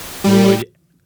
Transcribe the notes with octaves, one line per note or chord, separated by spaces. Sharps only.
G3